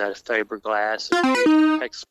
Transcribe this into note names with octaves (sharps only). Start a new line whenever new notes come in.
F4
C4
B4
D#4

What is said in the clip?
out of fiberglass and plex-